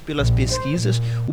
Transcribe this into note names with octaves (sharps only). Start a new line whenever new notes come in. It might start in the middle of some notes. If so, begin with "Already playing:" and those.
A#1
C5
A#2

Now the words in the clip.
pelas pesquisas, o